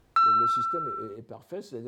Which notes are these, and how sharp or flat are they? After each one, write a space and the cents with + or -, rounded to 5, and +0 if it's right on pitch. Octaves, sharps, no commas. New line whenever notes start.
E6 +30